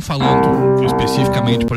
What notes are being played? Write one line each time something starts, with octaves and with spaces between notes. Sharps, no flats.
C2
C3 G3
C2
C3 G3
A#2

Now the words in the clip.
falando especificamente, por